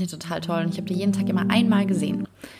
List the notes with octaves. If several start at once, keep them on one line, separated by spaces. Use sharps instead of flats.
E3
G3
A2
G3
A#3
A#2
G3
D4